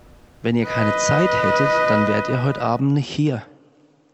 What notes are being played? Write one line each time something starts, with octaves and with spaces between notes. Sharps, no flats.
B4 D#5